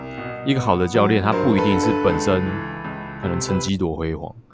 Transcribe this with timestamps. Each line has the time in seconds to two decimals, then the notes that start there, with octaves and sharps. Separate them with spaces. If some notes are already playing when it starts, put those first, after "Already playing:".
Already playing: C2 A#4
0.18 B2
0.56 B3
0.94 F#3
1.32 G2 A#4 C5
1.58 A4 B4
1.71 D3
1.83 A4 B4
2.09 C#2
2.46 E3
2.85 C#2
3.23 C3
3.49 B4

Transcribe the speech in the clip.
一个好的教练，他不一定是本身可能成绩多辉煌，